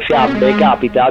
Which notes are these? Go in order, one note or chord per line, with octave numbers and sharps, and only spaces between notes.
A#3
A3
C#4
G#3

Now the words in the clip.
fiamme capita